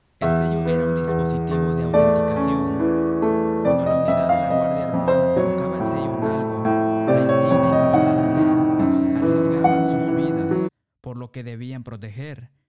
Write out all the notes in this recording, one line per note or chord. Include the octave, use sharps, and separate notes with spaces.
E2 E5
B3
E2
E2
A3 D5
C#4
E3
A3
F2 D5
D#5
F2 E5
F5
F2 D#5
F2
C5
F#3 C#5
A2
A3
A2
C3 D5
C#5
F2 C#5
D#5
D#3 F#5
D#3
F#2
E3
F#2 F#5
E3
F#3